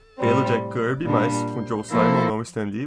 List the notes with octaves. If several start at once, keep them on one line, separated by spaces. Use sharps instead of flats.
A2 G3 C4
A#2 G3 D4
F3 A#3 E4 A4 C5